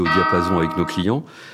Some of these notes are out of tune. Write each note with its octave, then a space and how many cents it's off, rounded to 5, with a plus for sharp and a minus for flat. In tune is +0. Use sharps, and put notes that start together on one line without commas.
D#4 +5 G4 -30 E5 -40